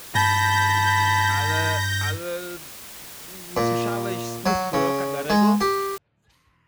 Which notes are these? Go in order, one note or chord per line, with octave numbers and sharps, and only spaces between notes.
G2 A5 B5 G6 A#6
A#2
F#3
C#3
G#3
G4